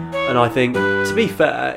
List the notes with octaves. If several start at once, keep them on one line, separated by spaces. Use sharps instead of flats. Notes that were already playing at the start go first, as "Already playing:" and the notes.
Already playing: E2 E3
C#5
G2 G3 B4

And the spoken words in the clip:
And I think, to be fair,